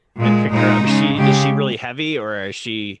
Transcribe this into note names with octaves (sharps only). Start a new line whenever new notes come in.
A#2 G#3
A#2 G#3 D#4
C#3 G#3
C#3 G#3 G4